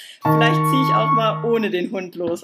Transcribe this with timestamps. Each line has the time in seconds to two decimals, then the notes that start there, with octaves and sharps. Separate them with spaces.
0.25 D#3 A5 C#6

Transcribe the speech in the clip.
vielleicht ziehe ich auch mal ohne den Hund los.